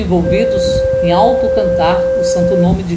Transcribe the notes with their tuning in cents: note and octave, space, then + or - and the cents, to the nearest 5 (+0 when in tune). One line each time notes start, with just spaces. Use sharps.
C5 +10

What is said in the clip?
envolvidos em alto cantar o santo nome de